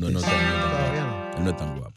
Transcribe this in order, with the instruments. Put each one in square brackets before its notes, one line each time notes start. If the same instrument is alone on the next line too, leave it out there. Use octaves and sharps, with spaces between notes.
[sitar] F3 G3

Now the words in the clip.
No, no, está- no es tan Todavía guapo. no. Él no es tan guapo.